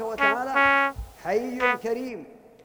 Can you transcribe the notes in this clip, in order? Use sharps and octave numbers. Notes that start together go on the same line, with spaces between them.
C#4
C#4
B3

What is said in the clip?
وتعالى حي كريم